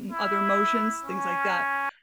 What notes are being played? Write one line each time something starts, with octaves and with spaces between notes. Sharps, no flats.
E4
C#4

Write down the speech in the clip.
other motions things like that